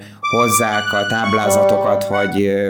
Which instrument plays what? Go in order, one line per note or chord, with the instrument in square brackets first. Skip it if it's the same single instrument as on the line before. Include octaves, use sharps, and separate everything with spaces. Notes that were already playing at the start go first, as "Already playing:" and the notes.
[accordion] D6
F#6
C#6
G3
F#5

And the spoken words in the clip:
hozzák a táblázatokat, hogy